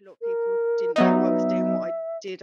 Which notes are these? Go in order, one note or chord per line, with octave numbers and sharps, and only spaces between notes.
A#4
F#3 B3 D#4 E5